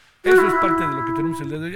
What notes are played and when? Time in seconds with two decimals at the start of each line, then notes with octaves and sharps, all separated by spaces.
0.25 F#4
0.38 E4
0.51 E4
0.66 E4